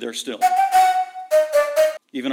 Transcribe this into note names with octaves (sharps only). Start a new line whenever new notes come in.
F#5
G5
F#5
D#5
D5
D#5